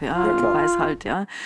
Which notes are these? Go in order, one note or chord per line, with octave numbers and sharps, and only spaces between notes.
F4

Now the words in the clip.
Ja, ja weiß halt, ja.